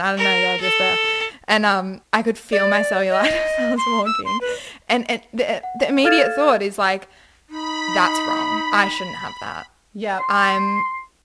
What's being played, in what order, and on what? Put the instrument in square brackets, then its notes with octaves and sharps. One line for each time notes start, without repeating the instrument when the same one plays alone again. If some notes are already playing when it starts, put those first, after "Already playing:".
[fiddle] A#4
A4
[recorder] D5
D#5
C6
E6
C6
B4
[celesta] F#5
A4 F5 F6 G#6 A6 E7
[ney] D#4 [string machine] B5
[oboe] C6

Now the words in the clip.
I don't know. They were just there. And um, I could feel my cellulite as I was walking. And it, the, the immediate thought is like, that's wrong. I shouldn't have that. yeah I'm